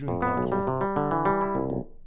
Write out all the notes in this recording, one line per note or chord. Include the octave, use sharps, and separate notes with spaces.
F2
B3
B1
G3
C3
G3
D3
E3
G3
E4
C2
B1